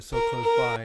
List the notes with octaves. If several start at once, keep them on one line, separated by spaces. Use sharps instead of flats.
A#4
A#4